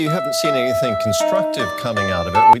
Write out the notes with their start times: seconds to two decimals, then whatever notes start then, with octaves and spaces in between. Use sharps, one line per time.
0.06 E5
0.45 E5
0.83 E5
1.20 D#4
1.59 D5
1.97 D5
2.35 A4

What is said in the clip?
you haven't seen anything constructive coming out of it. We